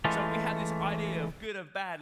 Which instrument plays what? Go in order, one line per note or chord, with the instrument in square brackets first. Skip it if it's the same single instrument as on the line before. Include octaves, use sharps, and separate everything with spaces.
[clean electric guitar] E3 G#3 A3 C#4 F4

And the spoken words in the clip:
So we had this idea of good and bad.